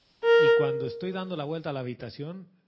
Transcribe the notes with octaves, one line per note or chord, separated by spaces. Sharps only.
A#4